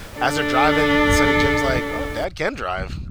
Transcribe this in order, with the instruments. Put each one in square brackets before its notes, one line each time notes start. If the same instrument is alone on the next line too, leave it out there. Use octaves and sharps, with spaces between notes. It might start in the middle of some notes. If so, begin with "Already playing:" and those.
[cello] D4 A4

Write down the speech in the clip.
as they're driving, Sonny Jim's like, "Oh, Dad can drive.